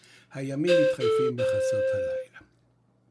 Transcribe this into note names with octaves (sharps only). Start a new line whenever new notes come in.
C5
A4
C5